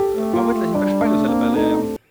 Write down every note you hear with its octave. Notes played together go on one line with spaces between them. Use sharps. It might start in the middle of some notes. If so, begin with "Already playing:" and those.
Already playing: G4 A4
A3
A#3 F4
A3
G3 D4
A3 D4
A#3 C4
A3 D#4